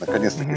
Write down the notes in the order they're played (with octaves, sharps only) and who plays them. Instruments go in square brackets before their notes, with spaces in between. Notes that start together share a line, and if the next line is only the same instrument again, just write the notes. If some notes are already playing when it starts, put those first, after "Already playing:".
[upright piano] C#2 B4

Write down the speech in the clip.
Наконец-таки mm-hmm.